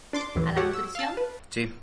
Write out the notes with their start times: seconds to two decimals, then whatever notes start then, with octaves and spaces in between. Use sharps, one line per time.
0.13 D4 C6 D6
0.35 D#2 A2 E3
0.56 F#4 G4 A4 C#5 F#5
0.73 E6
0.95 F5 A5
1.17 B4